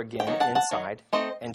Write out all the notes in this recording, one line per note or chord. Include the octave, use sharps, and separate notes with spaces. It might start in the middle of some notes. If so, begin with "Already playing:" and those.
G5
D#3 F#3 D#4
F#5 A5
F#5 A5
D#3 F#3
A3 C4 D#4 C5 D#5